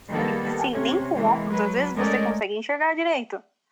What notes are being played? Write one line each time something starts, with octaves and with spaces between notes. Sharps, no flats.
D#3 G3 A#3 B3 A4
C3 C#4
E3 G#3 A#3
F#3 B4
G#3 A3 C#4 A#4 D5 D#5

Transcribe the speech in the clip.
Assim, nem com óculos, às vezes você consegue enxergar direito.